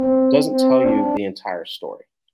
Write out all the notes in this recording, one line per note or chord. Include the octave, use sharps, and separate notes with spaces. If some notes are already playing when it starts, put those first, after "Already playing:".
Already playing: C4
C4
D4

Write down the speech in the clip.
doesn't tell you the entire story,